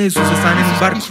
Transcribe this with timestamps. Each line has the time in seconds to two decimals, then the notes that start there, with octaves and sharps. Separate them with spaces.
0.16 G2 D#3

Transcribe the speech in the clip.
Jesús estaban en un Jesus barco comes